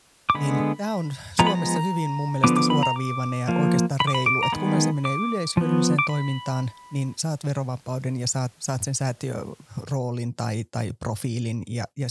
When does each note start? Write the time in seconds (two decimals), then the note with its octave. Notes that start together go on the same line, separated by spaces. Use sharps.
0.30 D6
0.35 D3 G#3 B3 B5
1.39 F3 G#3 B3 A#5
1.47 B5
1.55 A#5
2.44 D3 F3 B3 D6
2.56 D6
2.70 B5
2.83 A#5
2.96 D6
3.48 F3 A#3
4.00 B5
4.07 D6
4.14 B5
4.26 D6
4.43 A#5
4.53 D#3 G#3 B3 B5
5.05 D6
5.57 F3 B3
5.99 D6
6.09 B5